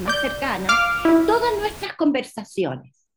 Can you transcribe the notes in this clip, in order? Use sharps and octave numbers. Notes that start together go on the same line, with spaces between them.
D5 G6
F5 D6 F6
E4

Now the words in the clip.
más cercanas todas nuestras conversaciones.